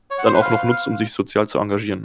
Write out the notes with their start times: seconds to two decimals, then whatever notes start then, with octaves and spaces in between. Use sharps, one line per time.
0.11 C#5
0.18 F#5
0.26 C5
0.34 B4
0.42 F5